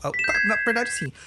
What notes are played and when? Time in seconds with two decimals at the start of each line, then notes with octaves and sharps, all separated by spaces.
0.14 B6
0.19 E7
0.24 G6
0.29 C7
0.35 G#6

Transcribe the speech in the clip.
ah, Na verdade, sim.